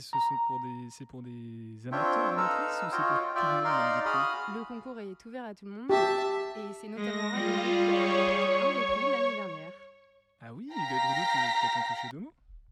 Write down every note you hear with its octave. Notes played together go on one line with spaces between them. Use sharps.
A#5
C4 D4 F4 C#5 E5 G5
D#4 A4 B4 F5 A#5 E6
F4 F#4 C#5 D#5 F5 G5
F4 D5 E5 G5
D#4 D5 F5 A#5 C6
F#4 G#4 F5 B5 D#6 F6
G4 E5 A5
G#3 A#6
G3 F4 G#4
C#5 C#6
F5 G5 A#5 A#6 B6